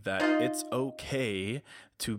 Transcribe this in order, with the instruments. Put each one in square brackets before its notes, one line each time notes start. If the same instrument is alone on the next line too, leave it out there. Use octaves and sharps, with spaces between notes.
[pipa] D#4 F4 D#5 F5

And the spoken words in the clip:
that it's okay to